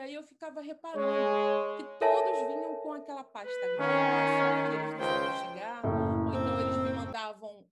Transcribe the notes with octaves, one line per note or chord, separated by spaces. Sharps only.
G#3 C#5
A4 A#4 C#5 E5 G#5 A5
B4
D#3 C#4
C#2 C5 G5
F#1 A2
C4